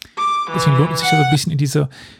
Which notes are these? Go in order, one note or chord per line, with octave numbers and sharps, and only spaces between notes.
D6
E3
F#5